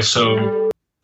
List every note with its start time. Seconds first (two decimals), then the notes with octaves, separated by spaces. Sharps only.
0.22 G3 A4
0.52 A4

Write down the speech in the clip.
So